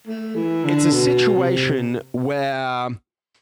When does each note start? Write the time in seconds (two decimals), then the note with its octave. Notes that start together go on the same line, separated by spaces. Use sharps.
0.07 A3
0.35 E3
0.64 D3
0.93 B2
1.36 C3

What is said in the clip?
It's a situation where